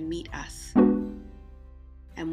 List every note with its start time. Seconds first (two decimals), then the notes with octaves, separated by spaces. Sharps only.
0.76 G#3 B3 D4 F#4 B4